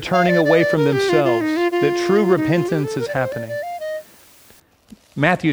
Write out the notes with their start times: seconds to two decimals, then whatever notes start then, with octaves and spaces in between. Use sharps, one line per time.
0.12 F5
0.29 D5
0.45 D5
0.55 D#5
0.60 D5
0.77 A#4
0.92 G4
1.09 F4
1.24 F4
1.41 D#4
1.57 F4
1.72 F4
2.36 D#4
2.52 F4
2.68 G4
2.84 A4
2.99 A#4
3.08 D5
3.15 C5
3.32 D5
3.48 D5
3.63 F5
3.80 D#5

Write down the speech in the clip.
turning away from themselves, that true repentance is happening. Matthew